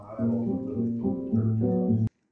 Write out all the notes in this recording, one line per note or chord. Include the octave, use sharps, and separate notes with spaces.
A#2
G3 C4
A#2
G3 C4
A2
F#3 B3
A2